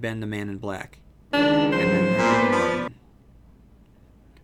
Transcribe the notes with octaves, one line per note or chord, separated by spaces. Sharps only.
C#2 D#3 D4
F3 F#3 C5
A#2 B3 B4 D5
F3